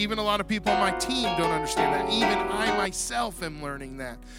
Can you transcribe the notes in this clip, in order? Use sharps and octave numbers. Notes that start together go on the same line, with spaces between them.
A#3 B3 F4 F#4 C5
A#3 C#5 G#5
A4
C#3 F#3 G3 A3 C#4
F#3 G3 A#3 E4 F#4 G4
G#3 D#4 F#4